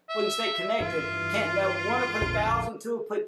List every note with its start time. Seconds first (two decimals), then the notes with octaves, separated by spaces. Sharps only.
0.09 E5
0.80 G2 E3 F4
2.21 A#1 F2 D3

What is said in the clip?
if we can stay connected, can't no one will put a thousand, two will put